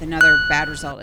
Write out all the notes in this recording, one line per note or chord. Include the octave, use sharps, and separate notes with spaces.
F#6